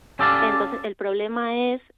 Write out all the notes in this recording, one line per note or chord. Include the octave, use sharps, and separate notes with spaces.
C#4 G4 A4 D5 F5 A5